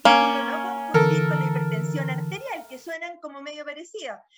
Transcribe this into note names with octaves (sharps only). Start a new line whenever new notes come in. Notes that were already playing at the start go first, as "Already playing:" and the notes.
A#3 C#4
D3 E3 A4 A#4